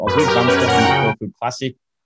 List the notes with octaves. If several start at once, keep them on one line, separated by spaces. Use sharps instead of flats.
F#2 B4
A#4
F#2 G4
A#4
C#4 B4
A#4
A#2 F#5
G5
C#3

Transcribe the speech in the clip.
I was with Gunstock in that Caulfield Classic